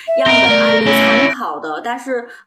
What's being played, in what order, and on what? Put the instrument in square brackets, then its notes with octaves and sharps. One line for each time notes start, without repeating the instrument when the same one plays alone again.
[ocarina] E5
[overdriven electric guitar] C4 D#5 [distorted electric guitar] A#4 [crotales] A#6 D7
[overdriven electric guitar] A3 B3 [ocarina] D5
[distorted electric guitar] C#4 E4 [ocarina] C#5